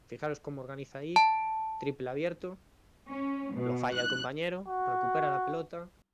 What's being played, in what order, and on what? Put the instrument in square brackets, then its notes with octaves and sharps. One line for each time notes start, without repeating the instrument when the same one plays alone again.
[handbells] A5
[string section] C#4
B2
F#6
[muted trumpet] F#4